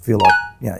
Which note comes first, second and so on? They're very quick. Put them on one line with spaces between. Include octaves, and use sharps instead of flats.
A#5 G#5 F#6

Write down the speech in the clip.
feel like, you know,